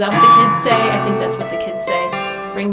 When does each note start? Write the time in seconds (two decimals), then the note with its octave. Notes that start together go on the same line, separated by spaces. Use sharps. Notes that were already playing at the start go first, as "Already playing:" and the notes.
0.10 F2 G#2 C#3 E3 F3
0.71 C3 G3 A3 F#4
1.41 E5
1.87 C5
2.12 G3